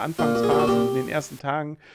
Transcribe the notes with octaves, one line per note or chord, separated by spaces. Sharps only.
A#2 F4
A#2
G#4
A#2 G4
F#4
A#2 G4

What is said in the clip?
Anfangsphase, so in den ersten Tagen,